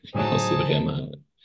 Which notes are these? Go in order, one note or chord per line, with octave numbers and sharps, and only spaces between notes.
A2 F#3 D#4 G#4 C5 A5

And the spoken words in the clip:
non, c'est vraiment.